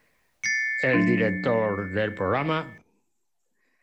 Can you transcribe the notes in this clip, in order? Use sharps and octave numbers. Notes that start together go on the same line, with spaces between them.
A6 C7 C#7
F#3 D4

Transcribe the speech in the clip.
el director del programa,